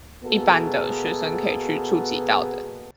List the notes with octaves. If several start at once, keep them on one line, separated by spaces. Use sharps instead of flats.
B2 A#3 B3 F#4 G#4 A4